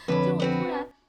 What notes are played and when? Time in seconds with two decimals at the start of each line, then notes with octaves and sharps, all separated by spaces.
0.08 F2 D3 C#4 D4 B4
0.40 B3 C4 F#4